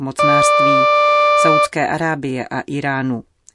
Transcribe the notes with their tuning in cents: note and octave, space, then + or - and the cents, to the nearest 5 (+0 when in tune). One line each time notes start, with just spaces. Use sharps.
D5 +10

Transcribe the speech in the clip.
mocnářství, Saudské Arábie a Iránu.